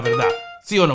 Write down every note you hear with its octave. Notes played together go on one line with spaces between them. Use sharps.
A#4
D#6
A#4
F5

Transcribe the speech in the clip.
verdad. ¿Sí o no,